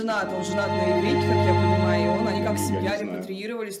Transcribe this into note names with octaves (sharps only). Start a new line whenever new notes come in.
G1 G#3 F4 D#5 A5 C7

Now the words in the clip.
женат, он женат на еврейке, как я понимаю, и он, они Я как семья репатриировались,